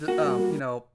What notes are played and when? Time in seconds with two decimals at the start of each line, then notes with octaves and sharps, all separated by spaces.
0.08 A#3 F#4
0.24 G3
0.38 A#3